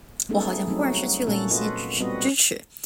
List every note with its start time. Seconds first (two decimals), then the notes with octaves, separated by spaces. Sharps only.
0.29 A3 B3 C#4 D#4 G#4 A4
0.67 F#3 G3 A3 C4 D#4 F#4
1.27 A#2 A#3 C#4 F#4 A4
1.51 F4 F#4 B4 D#5
1.99 G3 B3 C4 F#4 B4 D#5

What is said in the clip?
我好像忽然失去了一些支，支持